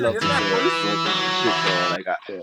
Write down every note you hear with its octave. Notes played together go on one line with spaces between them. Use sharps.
E3
F#3
E3